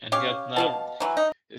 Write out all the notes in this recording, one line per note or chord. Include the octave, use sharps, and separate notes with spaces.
C#4 G4 C#5 F5
B2 F5 A5
E3 F#3
D#4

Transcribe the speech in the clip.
En hérna, Já.